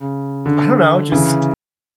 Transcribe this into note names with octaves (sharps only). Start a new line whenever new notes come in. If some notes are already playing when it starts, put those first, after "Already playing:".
Already playing: C#3
D3
C#3 E3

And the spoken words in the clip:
i don't know just